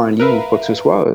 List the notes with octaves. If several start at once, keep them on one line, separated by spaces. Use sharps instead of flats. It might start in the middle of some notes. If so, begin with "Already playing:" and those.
A#4 B4 E5 F5